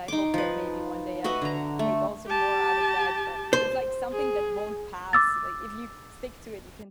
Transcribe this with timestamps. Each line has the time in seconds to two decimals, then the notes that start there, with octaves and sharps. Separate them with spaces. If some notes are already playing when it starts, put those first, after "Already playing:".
0.08 D#4 C6 D6
0.34 F3 B4
1.24 F#4 B4 D#5 E5
1.42 D3 A#5
1.79 A3
2.27 G4 A5
3.53 C5
4.12 G#4
5.13 D6 E6 A6